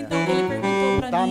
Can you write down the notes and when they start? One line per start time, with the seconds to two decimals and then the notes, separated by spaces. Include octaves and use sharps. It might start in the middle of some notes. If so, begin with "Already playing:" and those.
0.11 E3
0.26 F#3
0.49 A2
0.62 G3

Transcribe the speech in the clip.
Então, ele perguntou Não para tá mim.